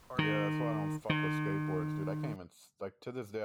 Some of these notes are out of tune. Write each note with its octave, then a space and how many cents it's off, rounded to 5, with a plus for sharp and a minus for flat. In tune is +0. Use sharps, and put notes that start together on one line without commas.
D#3 -20
D#3 -35